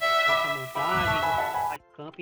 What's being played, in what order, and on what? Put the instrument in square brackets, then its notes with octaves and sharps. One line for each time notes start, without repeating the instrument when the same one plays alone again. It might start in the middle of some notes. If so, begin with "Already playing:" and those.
Already playing: [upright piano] D5 F#5 [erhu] E5
[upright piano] B5 D6
[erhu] E5 [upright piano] B5 D6
[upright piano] D6 F#6
A5 C#6
G#5 B5
F#5 A5
G#5 B5